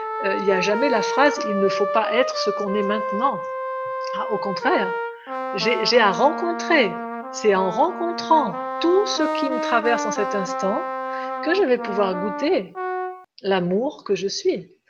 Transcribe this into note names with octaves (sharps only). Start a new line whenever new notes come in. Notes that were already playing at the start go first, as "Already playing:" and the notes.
Already playing: A4
A#4
D5
D#5
D5
C5
C5
A#4
C4
A3
A#3
C4
A3
A#3
C4
D#4
D#4
D4
C4
C4
A#3
D4
F#4